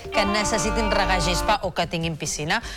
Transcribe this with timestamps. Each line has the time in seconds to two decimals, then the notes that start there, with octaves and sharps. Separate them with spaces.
0.14 D4 G4
0.27 F4
0.36 F3 D4
0.57 A#3
0.79 A#4
1.00 G4
1.22 F3